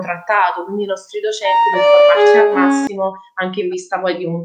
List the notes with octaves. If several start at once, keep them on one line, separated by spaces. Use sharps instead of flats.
A#5
D5
G#4
C#4